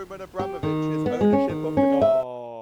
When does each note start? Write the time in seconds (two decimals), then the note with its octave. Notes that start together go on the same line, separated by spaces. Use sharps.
0.39 G4
0.63 D#3
1.06 B3
1.21 G#3
1.33 C#4
1.49 D#3
1.77 C#4
2.02 E5